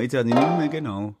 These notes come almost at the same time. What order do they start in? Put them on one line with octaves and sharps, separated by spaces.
D#4 F4 G4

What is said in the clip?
Jetzt habe ich nicht mehr genau.